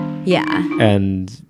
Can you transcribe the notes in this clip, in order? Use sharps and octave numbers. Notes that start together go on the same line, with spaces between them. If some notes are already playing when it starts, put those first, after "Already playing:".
Already playing: D#3 G3 B3 D4
D#4
D#4
D4 E4
D#4 F4